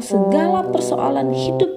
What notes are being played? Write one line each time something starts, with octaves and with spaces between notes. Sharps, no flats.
G3
B2
C3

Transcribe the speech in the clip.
segala persoalan hidup